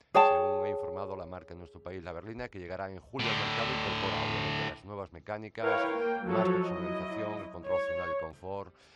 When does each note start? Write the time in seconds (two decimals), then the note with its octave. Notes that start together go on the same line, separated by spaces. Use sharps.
0.14 G#4 C#5 G5 A5
3.20 A2 D3
5.63 E4 A#4 B4 C#5 F5 G5
5.96 A#3 G5
6.26 F3 F#3 F#4 A4 C#5
6.64 F#3 E4 D#5
7.67 C#5